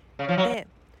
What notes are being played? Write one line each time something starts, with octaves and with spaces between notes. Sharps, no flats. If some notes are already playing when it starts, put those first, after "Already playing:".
C#3
F3
F#3